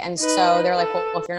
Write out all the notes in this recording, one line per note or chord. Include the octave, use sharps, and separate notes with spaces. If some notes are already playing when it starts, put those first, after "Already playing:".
D#4 B4
A4